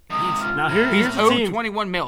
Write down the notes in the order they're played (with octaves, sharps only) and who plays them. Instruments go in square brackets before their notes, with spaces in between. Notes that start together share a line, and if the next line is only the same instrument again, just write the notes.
[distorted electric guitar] G#2 C3 [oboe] D#6
[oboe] F4
[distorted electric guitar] A2 [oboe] A#4